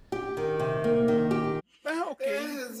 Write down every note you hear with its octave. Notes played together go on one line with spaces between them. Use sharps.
G4
D#3
C3
A#3
D#3
G4